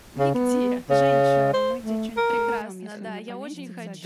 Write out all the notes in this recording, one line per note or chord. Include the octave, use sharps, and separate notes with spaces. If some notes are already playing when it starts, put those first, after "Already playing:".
C#3
B3
C#3
C5
A3
A#4